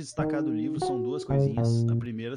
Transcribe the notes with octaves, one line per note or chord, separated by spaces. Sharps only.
D#3
F#4
C#3
A#2